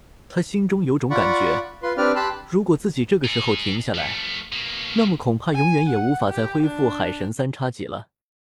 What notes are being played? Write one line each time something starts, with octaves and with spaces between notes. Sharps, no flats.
F4 D5 F#5 B5 C#6
F4 B4 C6
C4 D4 G4 B4 D5 F6
G4 A5 B5 C6 E6 F#6
D#4 G#4
F3 A3
B2 A#3
G#5
F#5
G4
D4